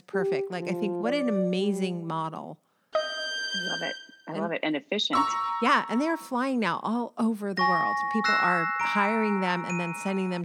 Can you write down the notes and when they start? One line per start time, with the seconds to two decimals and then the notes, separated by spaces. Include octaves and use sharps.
0.14 G4
0.59 F3
1.05 D5
1.60 G3
2.95 D#5 G6
5.13 A#5 C#6 E6
7.57 G#5 C#6 A#6
8.24 E6 F#6 A#6 C7 E7
8.80 A#5 D7
9.70 D#7